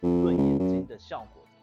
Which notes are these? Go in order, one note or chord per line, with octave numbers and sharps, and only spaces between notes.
F2
C#2
F#2